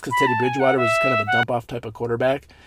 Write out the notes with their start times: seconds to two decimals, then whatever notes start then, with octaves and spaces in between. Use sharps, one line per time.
0.11 B5
0.27 A5
0.43 G#5
0.60 F#5
0.77 E5
1.27 F#5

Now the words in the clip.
because Teddy Bridgewater was kind of a dump off type of quarterback.